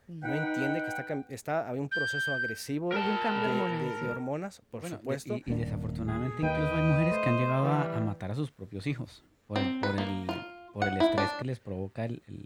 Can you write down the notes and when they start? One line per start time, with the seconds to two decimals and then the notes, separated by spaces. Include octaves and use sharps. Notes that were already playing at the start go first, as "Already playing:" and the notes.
0.23 D#4 B4 F#5 G5
1.91 G6
2.92 A#4 A5
5.48 D#1 A#3 D4
6.07 G#4
6.43 D#2 A#3 B4 D#5 G5
7.12 A3 C5
7.62 E3 G3
9.56 C4
9.83 B4
9.98 A#3
10.29 F4
10.82 F#5
11.00 E4
11.18 D4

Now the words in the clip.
no entiende que está, está hay un proceso agresivo. Hay un cambio de, hormonal. De, hormonas, por supuesto. Y, desafortunadamente incluso hay mujeres que han llegado a, matar a sus propios hijos por el, por el, por el estrés que les provoca el,